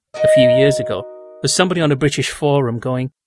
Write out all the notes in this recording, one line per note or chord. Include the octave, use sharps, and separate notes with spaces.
D#4 F#4 A#4 D#5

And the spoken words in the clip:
a few years ago. There's somebody on a British forum going,